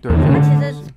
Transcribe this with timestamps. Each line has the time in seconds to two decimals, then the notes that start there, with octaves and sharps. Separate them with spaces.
0.10 E2
0.16 D#3
0.23 D3
0.29 C#3
0.36 D3